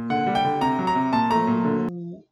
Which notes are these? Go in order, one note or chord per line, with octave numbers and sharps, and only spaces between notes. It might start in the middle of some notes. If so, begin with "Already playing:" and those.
Already playing: A#2
D3 F#5
G3
G5
D3
C3 A#5
F#3
A#5
C3
A#2 A5
A3 A#5
A#2
D3